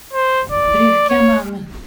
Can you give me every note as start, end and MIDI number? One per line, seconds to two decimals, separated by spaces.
0.13 0.44 72
0.52 1.06 74
1.09 1.38 73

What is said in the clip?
brukar man